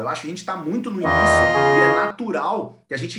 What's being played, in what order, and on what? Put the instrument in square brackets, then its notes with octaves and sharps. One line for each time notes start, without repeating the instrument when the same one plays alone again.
[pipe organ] E2 D#3 E3 [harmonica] D#4 F4 [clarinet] D#5
[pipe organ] C#3 C#4 G#4